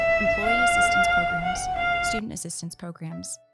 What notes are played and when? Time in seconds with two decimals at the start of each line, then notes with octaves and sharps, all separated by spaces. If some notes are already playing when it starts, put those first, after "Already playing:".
Already playing: E5
0.45 F5
1.43 F#5
1.76 F5